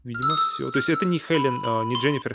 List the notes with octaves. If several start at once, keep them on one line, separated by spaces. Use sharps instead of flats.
F6
E6
D#6
E6
F6
E6
B5
B5
C6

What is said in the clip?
видимо, все. То есть это не Хелен, uh, не Дженнифер